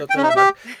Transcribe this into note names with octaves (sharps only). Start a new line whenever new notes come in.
G5
C#4
D#4
E5
G4